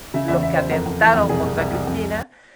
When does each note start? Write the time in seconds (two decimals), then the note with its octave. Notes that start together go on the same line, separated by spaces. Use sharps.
0.14 C#3 E5
0.28 E2 E5
0.42 E2 E5
0.57 E2 C5
0.71 F2 A#4
0.86 F2
1.00 E3
1.15 F2
1.29 C2 G#4
1.44 C2
1.58 C2
1.73 C2
1.87 F2